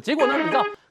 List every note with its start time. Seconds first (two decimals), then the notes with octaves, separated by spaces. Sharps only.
0.21 G#4
0.32 C#4
0.36 D#4
0.52 G#4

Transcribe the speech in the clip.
结果呢，你知道